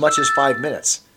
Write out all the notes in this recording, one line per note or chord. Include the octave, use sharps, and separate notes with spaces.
E6
A6
A6